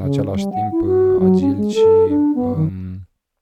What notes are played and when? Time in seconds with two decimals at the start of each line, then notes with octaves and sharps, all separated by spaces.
0.02 C#3
0.32 G3
0.53 F#5
0.71 E4
0.86 F#4
1.19 F#3
1.41 C#4
1.57 G#3
1.74 A4
2.08 D4
2.35 B3
2.55 D#3